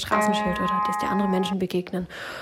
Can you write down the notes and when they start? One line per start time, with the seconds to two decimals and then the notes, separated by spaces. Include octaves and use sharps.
0.12 G#3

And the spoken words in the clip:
Straßenschild oder dass dir andere Menschen begegnen.